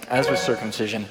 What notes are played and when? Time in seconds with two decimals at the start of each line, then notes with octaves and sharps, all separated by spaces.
0.16 F#5
0.22 A#4
0.28 C#5
0.34 F#5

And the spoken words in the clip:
as with circumcision,